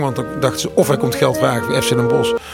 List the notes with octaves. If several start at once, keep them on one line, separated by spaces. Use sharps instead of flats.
D#2 D#3 D#4
G#3 G#4
A#3 A#4
C#4 C#5
D#4 D#5
C#2 C#3 A#3 A#4